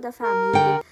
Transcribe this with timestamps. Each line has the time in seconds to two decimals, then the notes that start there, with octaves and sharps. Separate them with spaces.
0.22 A#4
0.53 D3 G5